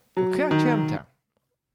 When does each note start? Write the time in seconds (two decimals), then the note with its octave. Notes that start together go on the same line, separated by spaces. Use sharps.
0.17 F#3
0.51 D#3